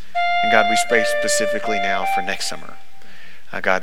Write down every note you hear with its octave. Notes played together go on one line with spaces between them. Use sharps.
F5
D5
F5
G5